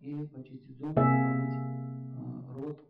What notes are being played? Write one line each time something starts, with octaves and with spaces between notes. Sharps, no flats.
C3 A#3 G#4 E5